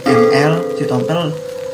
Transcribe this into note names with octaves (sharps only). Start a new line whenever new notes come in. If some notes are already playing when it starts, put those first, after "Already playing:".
C4 D4 G#4 A4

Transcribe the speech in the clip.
ML si Tompel